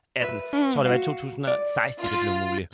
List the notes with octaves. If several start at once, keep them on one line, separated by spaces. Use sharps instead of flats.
B4 E5
F#4 F5
D5
F4